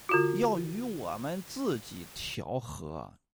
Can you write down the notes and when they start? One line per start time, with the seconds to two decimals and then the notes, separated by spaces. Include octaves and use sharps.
0.09 D3 F4 F#4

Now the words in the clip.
要与我们自己调和。